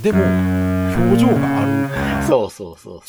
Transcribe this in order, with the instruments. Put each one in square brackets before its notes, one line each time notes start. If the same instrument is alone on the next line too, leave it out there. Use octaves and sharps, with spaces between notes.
[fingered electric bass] F#2
A#2
C#3
C#2